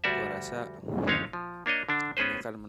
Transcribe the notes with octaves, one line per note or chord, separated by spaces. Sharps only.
D2 G3 F#4 D5 E5
G#3 C4 C#4 D#4 C#5 F5
F3
A#3 D4 C#5 D#5
D3 D4
B3 C#4 G#4 B4 C5